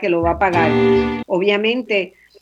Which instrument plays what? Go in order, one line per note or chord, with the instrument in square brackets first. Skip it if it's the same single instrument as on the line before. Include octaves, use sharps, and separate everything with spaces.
[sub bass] D2
[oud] A#2 G4 [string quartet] A#3 B3 D4